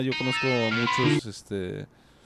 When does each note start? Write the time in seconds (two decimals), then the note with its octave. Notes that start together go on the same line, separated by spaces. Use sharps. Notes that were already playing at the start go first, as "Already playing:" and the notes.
0.12 D#4
0.33 E6 A6 E7
0.71 B2 B3 F6
0.86 B3 D4 B5 C6
1.03 D3 E3 A#3 D#4 F4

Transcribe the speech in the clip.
Yo conozco a muchos este,